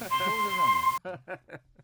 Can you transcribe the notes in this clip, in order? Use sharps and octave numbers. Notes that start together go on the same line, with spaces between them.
C6